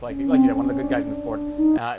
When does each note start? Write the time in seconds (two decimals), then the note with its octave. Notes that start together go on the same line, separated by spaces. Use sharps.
0.09 C#4
0.28 C4
0.47 C#4
0.65 C#4
0.83 D4
1.57 D#4